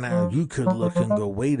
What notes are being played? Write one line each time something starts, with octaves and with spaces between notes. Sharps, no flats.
F3
F#3
F3
F3
G#3